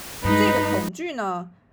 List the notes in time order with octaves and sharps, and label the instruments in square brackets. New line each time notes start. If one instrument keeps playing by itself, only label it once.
[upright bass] G2 [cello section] G#3 D#4 [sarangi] B4